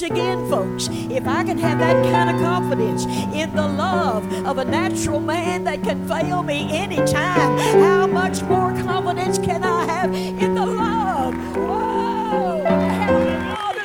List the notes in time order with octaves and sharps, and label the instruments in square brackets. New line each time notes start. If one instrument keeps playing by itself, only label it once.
[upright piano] B2 A4
B4
A4
F#3
A2
A2
B2
B4
C5
B2
A5
F#3
F#3
G2
G2
F#3 D5
F#3
A2
A2
F#3
F#2
D3
G2
D3 C5
D3 B4
A4
G3 G4
F#2
B2 F#4
B2 G4
F#3 G4
F#3 A4
F#3
F#3
E2
E2
G3 B4
A4
B4
G3
F#3 C5
E5
F#2 D5
E2 C5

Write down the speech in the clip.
again, folks, if I can have that kind of confidence in the love of a natural man that can fail me anytime, how much more confidence can I have in the love, whoa, of a heavenly Father